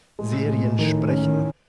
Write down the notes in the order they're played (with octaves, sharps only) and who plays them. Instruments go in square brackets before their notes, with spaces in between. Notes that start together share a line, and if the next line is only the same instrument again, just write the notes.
[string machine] A2 [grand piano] G#3
[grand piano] G#3
[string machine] A2 [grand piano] D#3
[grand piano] C#4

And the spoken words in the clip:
Serien sprechen,